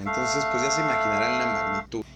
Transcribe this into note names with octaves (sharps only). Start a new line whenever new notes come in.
A3 E5 F5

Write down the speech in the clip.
Entonces, pues ya se imaginarán la magnitud.